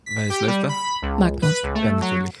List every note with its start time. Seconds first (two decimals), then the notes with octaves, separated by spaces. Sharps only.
0.06 B6
0.30 G4
0.47 G3
0.69 B5
1.02 C#2
1.42 B4
1.63 C#2
1.75 A3
2.01 F#3